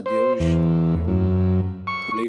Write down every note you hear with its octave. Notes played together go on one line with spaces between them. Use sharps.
C5
E2
F#2
C#6